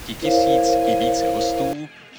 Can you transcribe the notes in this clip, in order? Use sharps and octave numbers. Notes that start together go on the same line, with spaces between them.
E4 A#4 C5 C#5 F5